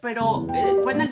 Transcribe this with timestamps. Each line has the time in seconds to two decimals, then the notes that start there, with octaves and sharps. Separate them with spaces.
0.20 C#3
0.34 E2
0.49 G5
0.64 G4
0.78 D5
0.92 A#1